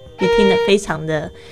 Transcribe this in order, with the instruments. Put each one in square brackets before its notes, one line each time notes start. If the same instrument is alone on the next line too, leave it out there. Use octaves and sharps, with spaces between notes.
[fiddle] A#4